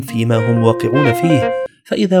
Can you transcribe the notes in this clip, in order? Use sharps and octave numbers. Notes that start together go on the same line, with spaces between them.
A#3
A#4 C5
F4
F4
C5
A#4 F5
C4
C5
A#3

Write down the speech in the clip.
فيما هم واقعون فيه فإذا